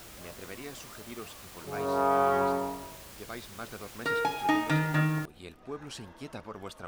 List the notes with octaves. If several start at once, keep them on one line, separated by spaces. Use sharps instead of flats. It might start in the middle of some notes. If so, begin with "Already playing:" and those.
F#2 C#3
A#4
G#5
D#4
D#3
D#3